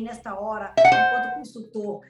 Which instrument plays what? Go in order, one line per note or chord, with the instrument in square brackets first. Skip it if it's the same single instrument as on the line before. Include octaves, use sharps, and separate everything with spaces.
[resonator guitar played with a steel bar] E5
F#5
C5